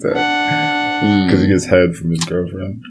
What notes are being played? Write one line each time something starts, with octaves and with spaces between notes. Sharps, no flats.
D4 F#5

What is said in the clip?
that Mm. because he gets head from his girlfriend.